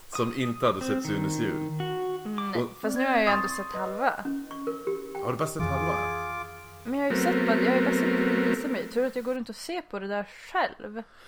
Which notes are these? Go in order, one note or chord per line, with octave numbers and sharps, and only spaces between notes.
D#6
C4
D#3
F#4
D6
C4 D5
G#6
C6 C#6 D#6 A6
B4 D#5
C#4
C#6
A#4
G4
G5
F2 D#3 E3 F4 G#4 D6
F#3 A3 B3 C4 A#4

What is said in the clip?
Som inte hade sett Sunes jul Nej, Och- fast nu har jag ju ändå sett halva. Har du bara sett halva? Men jag har ju sett bara, jag har bara sett att du visar mig. Tror du att jag går runt och ser på det där själv?